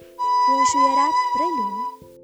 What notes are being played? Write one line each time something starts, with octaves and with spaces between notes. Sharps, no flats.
B5